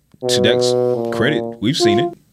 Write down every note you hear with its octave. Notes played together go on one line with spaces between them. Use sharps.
B2
A#2
F4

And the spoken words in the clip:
to Dak's credit, we've seen it.